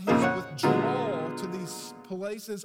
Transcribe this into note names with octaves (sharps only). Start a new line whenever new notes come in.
F2 A#2 C#3 A#3 D#4
C#5 F#5
A#2 D3 F#3 G#3 B3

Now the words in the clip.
his withdrawal to these places